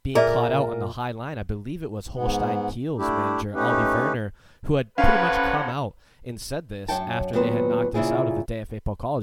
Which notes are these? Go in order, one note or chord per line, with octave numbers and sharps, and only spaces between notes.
A#2 G#4 A#4 D5 E5
G#2 B3
A3 D4 E4 G4
A3 C#4 D#4 G4 B4
A2 C3 C#4 B4 F5 F#5
F#2 C#5 F#5 G5 A5
D#2 A#2 F#3 B3 B4 C5
A#2 C#3 E4 F4 G#4